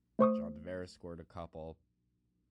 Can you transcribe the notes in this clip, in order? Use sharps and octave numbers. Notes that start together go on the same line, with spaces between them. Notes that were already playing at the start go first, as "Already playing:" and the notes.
A3 C5 C#6 D#6